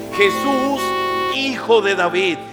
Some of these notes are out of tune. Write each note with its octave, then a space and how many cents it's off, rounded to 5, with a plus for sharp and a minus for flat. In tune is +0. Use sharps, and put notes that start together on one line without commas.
F#4 -5
F#4 +0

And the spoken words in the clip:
Jesús, hijo de David.